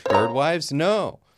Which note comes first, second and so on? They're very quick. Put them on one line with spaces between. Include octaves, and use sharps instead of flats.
C5 C#5 A#5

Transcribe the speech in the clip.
Bird wives? No.